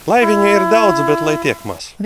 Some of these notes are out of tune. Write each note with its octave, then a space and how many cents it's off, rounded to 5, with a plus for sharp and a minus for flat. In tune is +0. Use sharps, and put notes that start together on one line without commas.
E4 +25